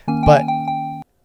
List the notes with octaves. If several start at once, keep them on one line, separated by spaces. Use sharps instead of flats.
D#3 A#3 C#4 G#5
G5
G#5
G5
G5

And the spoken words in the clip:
but